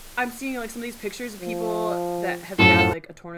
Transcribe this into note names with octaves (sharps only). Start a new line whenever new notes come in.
F3
F#2 A2 F3 A4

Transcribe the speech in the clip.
I'm seeing like some of these pictures of people that have had like a torn